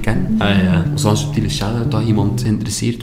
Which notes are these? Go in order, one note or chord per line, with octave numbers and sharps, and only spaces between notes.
F#3
A3
F#3
F#3
E3
D3
D3
D3
B2
C#3
B2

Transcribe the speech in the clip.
kennen. Ah, ja. Een subtiele shout-out dat iemand geïnteresseerd.